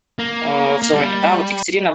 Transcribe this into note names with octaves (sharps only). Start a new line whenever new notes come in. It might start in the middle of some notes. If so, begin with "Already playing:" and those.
A#3
A#3
G3